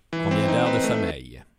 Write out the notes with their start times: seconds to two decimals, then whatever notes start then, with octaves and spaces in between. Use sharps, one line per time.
0.13 E3
0.31 C4
0.48 D#4
0.66 B4
0.84 A3